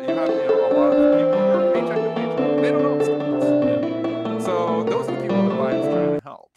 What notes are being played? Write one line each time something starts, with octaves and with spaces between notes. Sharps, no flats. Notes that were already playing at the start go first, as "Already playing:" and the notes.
Already playing: C4
E4
A4
A4
D4
D4
E3
G3
F4
E3 A#3
A4
A#3
D3 C4
C4
C4
D3 A4
D4
C3
D4
A#2 C4
E4
E4
A3
A3
A3
C3 A#4
C3 F4
A#2 G3
C3 A3
E4
D3
F3